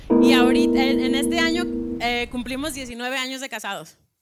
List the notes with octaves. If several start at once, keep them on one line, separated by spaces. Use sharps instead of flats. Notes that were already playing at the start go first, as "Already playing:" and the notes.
A3 B3 D#4 E4 A#4 B4